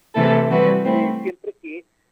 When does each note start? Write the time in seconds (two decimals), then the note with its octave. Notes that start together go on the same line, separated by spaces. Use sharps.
0.15 C3 E3 A3 E4 A4
0.50 E3 G3 C4 F#4 B4
0.84 A3 C4 E4